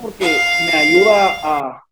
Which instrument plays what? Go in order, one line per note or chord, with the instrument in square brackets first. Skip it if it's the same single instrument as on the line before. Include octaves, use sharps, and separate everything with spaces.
[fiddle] F5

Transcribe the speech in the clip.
porque me ayuda a